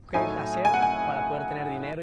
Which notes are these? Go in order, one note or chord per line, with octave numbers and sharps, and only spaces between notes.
A2 F#3 A3 D#4 G#5
G#5
F#5
G#5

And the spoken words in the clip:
qué hacer para poder tener dinero